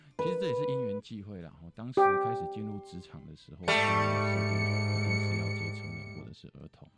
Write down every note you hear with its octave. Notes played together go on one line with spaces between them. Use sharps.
B4
G4
G#2 G3 A3 C#7